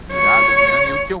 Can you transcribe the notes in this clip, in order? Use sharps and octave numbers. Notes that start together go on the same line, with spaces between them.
C#5